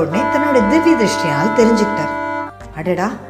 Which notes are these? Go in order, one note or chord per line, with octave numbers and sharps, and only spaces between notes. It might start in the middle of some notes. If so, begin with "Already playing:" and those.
D4 E4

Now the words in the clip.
உடனே தன்னுடைய திவ்ய திருஷ்டியால் தெரிஞ்சுக்கிட்டார். அடடா